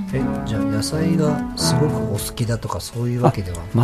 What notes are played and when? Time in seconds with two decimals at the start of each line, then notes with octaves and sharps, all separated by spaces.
0.17 D#2 C#3 B3
0.52 C#4
0.88 F#2 C#3
1.25 B3
1.60 E2 B2 A3